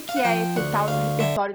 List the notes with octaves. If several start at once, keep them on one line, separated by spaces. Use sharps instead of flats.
F5
F#5
F3 G5
D2 F#5
D2 F5
D3 E5